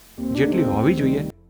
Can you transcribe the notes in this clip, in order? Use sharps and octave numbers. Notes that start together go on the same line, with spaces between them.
D#2 C4
D4
D3 A3 D#4 G4
C4
D2
C3 D#3 G3